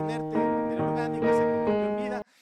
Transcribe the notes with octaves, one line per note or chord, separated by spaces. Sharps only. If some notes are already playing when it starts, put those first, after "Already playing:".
Already playing: D#3
A#3 D#4 A#4
D#3
A#3 D#4 A#4
G#3